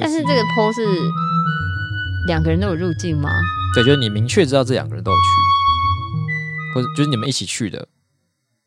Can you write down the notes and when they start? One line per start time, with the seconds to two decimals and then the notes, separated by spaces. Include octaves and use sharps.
0.24 E3 B5
0.85 E3 D#6
1.00 E3
1.15 E3 E6
1.30 E3
1.45 D#3 F#6
1.60 F#2
1.75 G#2
1.90 G#2
2.05 F#2
2.20 E2
2.36 E2
2.50 F#2
2.66 A2 G#6
2.96 G#2
3.11 F#2
3.26 F#2 A6
3.41 D#6
3.56 F#2 D#6
3.71 F#6
3.86 G#2
4.01 A2
4.17 G#2
4.32 G#2
4.47 A2
5.07 F#2 C#6
5.67 E2
5.83 F#2
5.98 A2
6.13 D#3
6.28 B6
6.58 D#6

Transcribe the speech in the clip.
但是这个 PO 是 两个人都有入境吗？对，就是你明确知道这两个人都有去，或者就是你们一起去的。